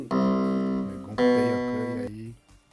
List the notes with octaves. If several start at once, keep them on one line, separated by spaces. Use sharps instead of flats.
C2
B2